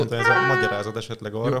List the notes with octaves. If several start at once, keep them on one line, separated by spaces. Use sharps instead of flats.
G4
A#4
G5
F#4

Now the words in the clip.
mondtam, ez a magyarázat esetleg arra, jó.